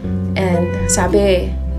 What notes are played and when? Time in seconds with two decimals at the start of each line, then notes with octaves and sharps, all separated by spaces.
0.04 F#2
0.52 B4